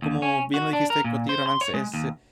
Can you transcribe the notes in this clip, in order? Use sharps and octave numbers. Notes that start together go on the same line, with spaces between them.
D#2
C#4
F#4
D4
A#4
A#2
C5
C6
C#5
G#3
D#2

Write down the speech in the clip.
como bien lo dijiste, Coti Romance, es